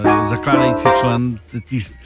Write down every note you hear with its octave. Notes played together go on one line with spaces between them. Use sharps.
D#4 F#4 G#5 D6
D4 E4 C5 E5
G4 C5 F5 A#5 D6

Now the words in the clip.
zakládající člen té